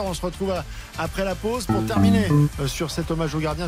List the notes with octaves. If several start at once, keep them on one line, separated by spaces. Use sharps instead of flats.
A2
G2
D3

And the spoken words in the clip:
On se retrouve à- après la pause pour terminer euh, sur cet hommage au gardien.